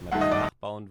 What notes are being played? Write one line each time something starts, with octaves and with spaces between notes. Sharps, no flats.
G2 D#3 A3 F#5
D#5
D5